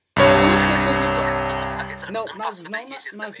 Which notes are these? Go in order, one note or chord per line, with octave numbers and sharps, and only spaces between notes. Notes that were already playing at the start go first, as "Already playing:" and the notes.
C2 G2 C#5